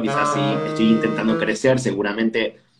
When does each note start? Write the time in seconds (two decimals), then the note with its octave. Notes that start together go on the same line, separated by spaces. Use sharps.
0.07 C#3
0.14 D3
0.32 C#3
0.51 D#3
1.28 E3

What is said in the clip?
Quizás si estoy intentando crecer, seguramente